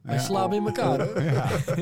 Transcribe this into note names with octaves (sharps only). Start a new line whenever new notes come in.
F5
A#2 G#5
F4
C3 C5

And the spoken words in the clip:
Wij Ja. slapen in elkaar hoor.